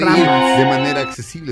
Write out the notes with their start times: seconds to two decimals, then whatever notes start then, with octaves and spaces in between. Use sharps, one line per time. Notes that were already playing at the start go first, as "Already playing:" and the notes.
0.11 C4 F4 F#5 G#5 A#5
0.77 E6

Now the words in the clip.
ramas. De manera accesible.